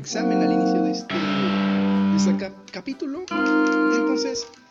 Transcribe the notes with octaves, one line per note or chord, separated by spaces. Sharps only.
F#3 A#3 C4 D#4 F#4
G2 E5
G#3 C4 D#4 F4 A#4